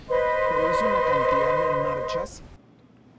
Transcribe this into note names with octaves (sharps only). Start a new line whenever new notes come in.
B4 C5 D#5 C6